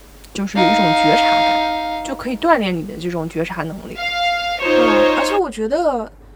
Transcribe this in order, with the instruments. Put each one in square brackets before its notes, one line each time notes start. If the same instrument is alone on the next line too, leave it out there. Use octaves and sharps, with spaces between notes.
[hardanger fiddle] D#4 F5
[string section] F5
D#4 F4 C5 C#5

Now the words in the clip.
就是一种觉察感，就可以锻炼你的这种觉察能力。嗯，而且我觉得